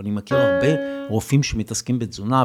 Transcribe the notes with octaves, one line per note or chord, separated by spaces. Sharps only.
C#4